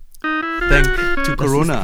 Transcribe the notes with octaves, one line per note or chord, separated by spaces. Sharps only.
D#4
E4
F4
G4
F#4
F4
C#4